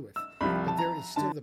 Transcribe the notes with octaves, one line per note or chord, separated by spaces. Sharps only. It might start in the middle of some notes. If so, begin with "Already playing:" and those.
E6
C2 C3 F3 B5
A5
A#5
D3 A5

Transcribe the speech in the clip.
with. But there is still the